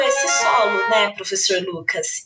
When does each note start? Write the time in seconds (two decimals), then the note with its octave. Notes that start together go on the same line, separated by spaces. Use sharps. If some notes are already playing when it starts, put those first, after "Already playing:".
0.04 C#5
0.16 G#5
0.28 F5
0.40 A#4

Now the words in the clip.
esse solo, né, professor Lucas?